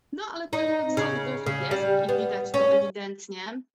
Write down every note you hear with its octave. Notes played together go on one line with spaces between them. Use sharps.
D#4
C#3
C#3
G3
B3
C#4